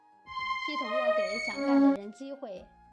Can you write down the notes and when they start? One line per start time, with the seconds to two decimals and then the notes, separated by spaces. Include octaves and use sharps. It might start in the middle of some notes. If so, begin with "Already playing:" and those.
0.25 C6
0.81 D#5
1.15 C#7
1.52 C#4